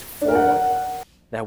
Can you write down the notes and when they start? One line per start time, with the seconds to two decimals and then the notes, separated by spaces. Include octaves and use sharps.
0.21 D4
0.28 A#4
0.35 F#5